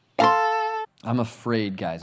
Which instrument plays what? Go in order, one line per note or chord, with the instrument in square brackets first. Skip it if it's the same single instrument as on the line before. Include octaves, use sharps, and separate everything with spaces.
[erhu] A4 [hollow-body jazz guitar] F5 A#5 C6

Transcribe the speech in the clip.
I'm afraid, guys.